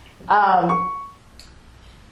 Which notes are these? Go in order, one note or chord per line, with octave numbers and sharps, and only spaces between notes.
C#6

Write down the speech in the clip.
Um,